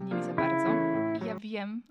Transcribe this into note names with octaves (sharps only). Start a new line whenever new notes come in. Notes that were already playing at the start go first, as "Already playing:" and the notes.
Already playing: C3
F3 A#3 D4 F4
C#3 E4
E3 A3 C#4
A2
F#3